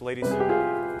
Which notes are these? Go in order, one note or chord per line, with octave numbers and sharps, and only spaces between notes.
C3 G3 B4
G#4
G4
F4 G#4